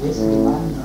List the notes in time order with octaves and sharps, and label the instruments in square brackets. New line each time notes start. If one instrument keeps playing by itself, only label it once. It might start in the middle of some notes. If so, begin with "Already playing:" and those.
[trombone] A2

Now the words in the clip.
gli esseri umani non